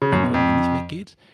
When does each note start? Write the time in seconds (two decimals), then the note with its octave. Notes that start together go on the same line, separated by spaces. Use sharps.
0.02 C#3
0.12 F#2
0.23 B2
0.34 F2